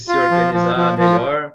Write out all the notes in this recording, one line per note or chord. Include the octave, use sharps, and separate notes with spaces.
F4
F3
F3
F3
F3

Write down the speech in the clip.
se organizar melhor.